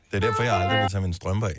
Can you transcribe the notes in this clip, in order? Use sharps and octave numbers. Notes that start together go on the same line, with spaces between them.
A4
F4
C4